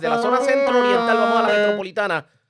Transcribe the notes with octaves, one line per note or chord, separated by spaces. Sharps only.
A#3
B3
C#4
B3
A#3
G#3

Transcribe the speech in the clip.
De la zona centro-oriental vamos a la metropolitana